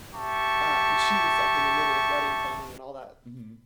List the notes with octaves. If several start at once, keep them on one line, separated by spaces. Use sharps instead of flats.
G4 E5 A5 C#6